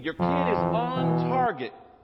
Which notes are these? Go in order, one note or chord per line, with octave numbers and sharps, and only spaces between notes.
F2 F3
E3
B2 E3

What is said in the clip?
Your kid is on target.